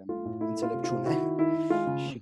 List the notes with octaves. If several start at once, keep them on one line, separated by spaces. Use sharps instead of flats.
A3 F4
A2
A3 E4
A3
F4
C3
F4
C3
D#3 E4 F#4
D#3
D#3 E4
D#3
G#3 F4
C#3